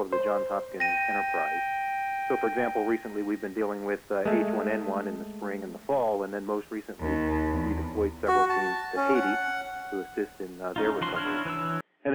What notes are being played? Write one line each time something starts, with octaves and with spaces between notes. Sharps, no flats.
C5
G5 A#6 D#7
G#3 A3
D#2
E2
F#4
A5
C#4
F#5
C#4 D#4 F4
F3 F#4 C6
D4 E4 F#4 C#5 F6
E3 B4 C#5 E6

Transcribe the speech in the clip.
of the Johns Hopkins enterprise. So, for example, recently we've been dealing with uh, H1N1 in the spring and the fall, and then most recently we deployed several teams to Haiti to assist in uh, their recovery. And